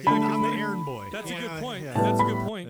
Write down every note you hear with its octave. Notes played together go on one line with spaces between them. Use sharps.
D3 A3 B5
A2 G3 B3 A5
B5